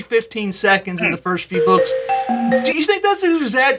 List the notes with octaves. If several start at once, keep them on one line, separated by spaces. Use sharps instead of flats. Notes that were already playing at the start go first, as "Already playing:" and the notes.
A#4
C5
G5
A#3
C5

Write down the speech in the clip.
fifteen seconds in the first few books. Do you think that's exact?